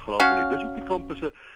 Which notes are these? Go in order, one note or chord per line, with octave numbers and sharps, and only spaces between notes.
C#4 F#4 F5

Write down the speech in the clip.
graag wil hê. Dis ook die kampusse